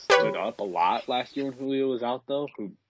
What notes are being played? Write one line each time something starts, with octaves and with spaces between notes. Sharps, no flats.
G4 B4 C#5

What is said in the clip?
stood up a lot last year when Julio was out, though, who